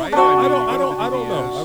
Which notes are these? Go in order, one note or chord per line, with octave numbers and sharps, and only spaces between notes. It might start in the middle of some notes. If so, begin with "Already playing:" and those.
D4 F#4